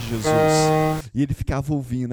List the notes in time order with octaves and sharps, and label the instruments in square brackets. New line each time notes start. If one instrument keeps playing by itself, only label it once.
[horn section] D#3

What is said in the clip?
Jesus. E ele ficava ouvindo.